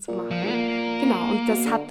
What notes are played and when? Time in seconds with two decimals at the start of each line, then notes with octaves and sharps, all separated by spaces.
0.08 A#2
0.31 F3
0.49 B3
0.54 A#3
1.48 B2
1.66 D3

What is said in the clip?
zu machen. Genau, und das hat